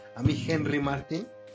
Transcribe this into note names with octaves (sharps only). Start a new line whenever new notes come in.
G#2 B2 F3 C4
D2